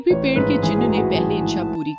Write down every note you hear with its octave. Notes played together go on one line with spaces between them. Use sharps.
A1 C#5
G#2 B4
E3 G#4
F#4
A1
F#4
A1 G#4
E3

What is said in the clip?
भी पेड़ के जिन्न ने पहली इच्छा पूरी